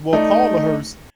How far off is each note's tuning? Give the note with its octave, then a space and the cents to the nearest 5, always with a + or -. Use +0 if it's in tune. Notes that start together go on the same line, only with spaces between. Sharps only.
A3 +0 D#4 +0 D5 +0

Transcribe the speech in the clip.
well call the Hurst